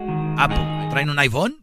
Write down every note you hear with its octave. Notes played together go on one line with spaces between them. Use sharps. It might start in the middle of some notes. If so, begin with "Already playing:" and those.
Already playing: G#3 F#4
D#3
D#4 G#4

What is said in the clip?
Apple. I- ¿Traen un iPhone?